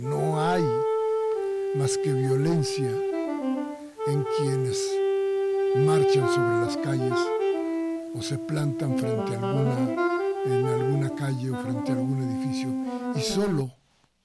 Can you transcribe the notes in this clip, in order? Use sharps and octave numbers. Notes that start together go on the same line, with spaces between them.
A4
G4
A4
G4
G4
E4
D4
C4
D4
A4
G4
A4
G4
G4
F4
D4
E4
E4
G4
F4
A4
G4
E4
E4
C4
A3
G3
G3
A3
B3
C4
E4
F4
F4
G4
G4
G4
A4
G4
E4
D4
B3
C4
D4
C4
C4
B3
B3
A3
G3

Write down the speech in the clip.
no hay más que violencia en quienes marchan sobre las calles o se plantan frente a alguna en alguna calle o frente a algún edificio y solo